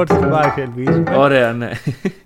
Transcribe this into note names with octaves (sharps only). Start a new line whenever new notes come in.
A#1 F#2 G4 G#5 C6
C#3
E5 G5 A5 B5 C#6 D6
G#2 E3
C4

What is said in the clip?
Four is Bucks ελπίζουμε. Ωραία, ναι.